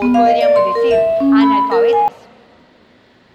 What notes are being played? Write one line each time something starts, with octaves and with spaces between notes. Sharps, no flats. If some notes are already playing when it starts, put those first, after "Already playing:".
B3
F5
D#5
D5
C6
A#4
E5
C#4
B5
A#4
G#5